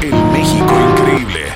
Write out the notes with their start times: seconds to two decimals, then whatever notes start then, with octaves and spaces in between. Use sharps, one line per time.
0.12 G#2 D#3 F#3 D#4 F4
0.61 F#4
0.69 F4 G4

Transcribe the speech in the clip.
El México increíble.